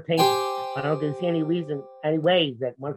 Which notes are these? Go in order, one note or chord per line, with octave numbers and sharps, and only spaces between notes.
G4 C5 G5 G#5